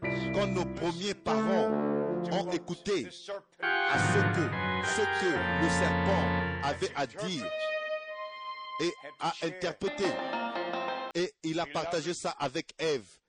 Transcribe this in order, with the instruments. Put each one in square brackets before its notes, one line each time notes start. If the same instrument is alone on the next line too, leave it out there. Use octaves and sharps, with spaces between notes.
[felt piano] C2 E4 F4 D5 B6 D7
[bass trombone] A3
D2
F3
[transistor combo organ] F4 G4 G#4 F#5 G5 C#6
G#2 B2 D3 D#3 F3 F#3
D#5
F#2 B4 G#5 C6
G4 G#4 A#4 G5
F2 C#3 A#3 A4 B5
[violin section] D#5
C6
[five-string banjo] D4
C4
D5
A#3
F3
C4
C5